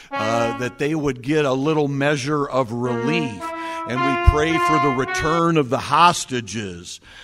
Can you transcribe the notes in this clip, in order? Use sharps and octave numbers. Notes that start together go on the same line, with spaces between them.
C#4
A#3
E4
F4
F4
F#4